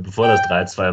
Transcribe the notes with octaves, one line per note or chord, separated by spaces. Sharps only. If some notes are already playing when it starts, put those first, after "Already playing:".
G5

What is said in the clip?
bevor das 3-2